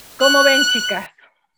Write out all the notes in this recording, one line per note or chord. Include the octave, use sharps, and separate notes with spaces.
F#6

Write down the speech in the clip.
¿Cómo ven, chicas?